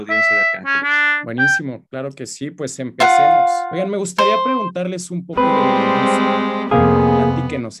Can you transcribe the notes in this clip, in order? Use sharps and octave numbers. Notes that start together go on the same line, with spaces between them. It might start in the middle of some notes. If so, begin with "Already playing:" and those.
E5
C#4
D4
G5
F4 F5 F#5
C5
G3 G#3 C4 B4
F2 C3 A#3 B3 G#4 F5 G#5